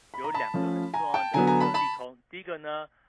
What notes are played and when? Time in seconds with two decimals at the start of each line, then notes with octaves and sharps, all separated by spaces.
0.14 B5
0.24 A#5
0.34 A5 B5
0.54 F3 A3 C#4
0.94 G#5 A#5
1.14 G5 A5
1.34 D3 F#3 B3 G#5 A#5
1.47 G#5 A#5
1.60 A5 B5
1.74 A5 B5